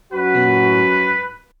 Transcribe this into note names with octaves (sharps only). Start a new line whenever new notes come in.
F#2 F#4 B4